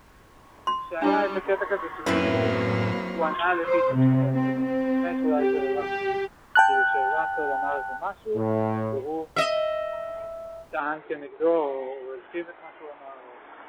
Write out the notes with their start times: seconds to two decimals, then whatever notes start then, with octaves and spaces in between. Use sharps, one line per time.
0.67 C6
1.02 G3 D4 E4
2.06 F#2 A2 F#3 A#3 C4 E4 B4
3.66 C5
3.95 C3
4.33 C4
4.64 C4
5.40 G4
5.77 G4
6.55 G5 A5 F#6
8.34 A2
9.36 D#5 E5